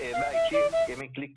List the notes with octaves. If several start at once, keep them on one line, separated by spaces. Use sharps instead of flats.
F5
E5
D5
E5